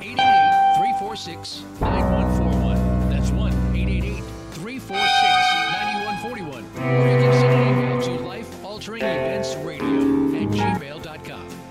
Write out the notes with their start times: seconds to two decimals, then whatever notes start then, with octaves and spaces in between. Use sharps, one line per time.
0.19 G5
1.81 B1 F2 G#2
4.94 F#5 G5 D#6 G6
5.65 G#5
6.76 C3 B3
9.01 C3 A3
9.80 D#2 C#4 G#4
10.40 C2 G#2 G#3
10.59 F#3 A#4 G#5